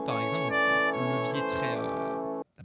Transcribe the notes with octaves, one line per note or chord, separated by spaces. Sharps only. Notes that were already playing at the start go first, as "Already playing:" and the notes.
Already playing: E3 A3 C#4
C#5
D5
C#5
C5
G4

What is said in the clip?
par exemple, donc, levier très. Euh, ça